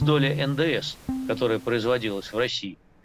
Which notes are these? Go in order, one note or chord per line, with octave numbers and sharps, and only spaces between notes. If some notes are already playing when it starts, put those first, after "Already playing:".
D3
C4